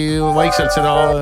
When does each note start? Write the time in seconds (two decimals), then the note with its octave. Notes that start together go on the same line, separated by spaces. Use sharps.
0.21 G5
0.36 C5 D5 F#5 D#6
0.50 D5 F#6
0.69 G5
0.93 A#4 D#5 F#5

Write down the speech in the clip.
vaikselt seda